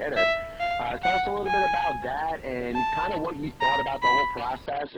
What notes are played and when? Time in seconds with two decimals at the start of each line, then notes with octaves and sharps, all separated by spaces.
0.17 E5
0.60 F5
1.04 F#5
1.47 G#5
2.74 A5
3.61 A#5
4.03 B5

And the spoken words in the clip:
hitter. Uh, tell us a little bit about that and kind of what you thought about the whole process,